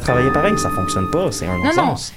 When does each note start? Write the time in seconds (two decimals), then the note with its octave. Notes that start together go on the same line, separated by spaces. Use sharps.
0.08 D#2 D3 F3 G3 B3 D#6 A6
1.48 C6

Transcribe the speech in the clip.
travailler pareil. Ça fonctionne pas. C'est un Non, non. non-sens.